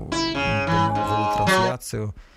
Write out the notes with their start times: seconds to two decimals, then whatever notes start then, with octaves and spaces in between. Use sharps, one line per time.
0.12 E4
0.35 C#3
0.67 E3
0.95 G#2
1.47 F#3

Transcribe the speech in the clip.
бо ми вели трансляцію.